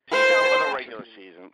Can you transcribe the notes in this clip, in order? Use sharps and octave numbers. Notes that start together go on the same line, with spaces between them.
C5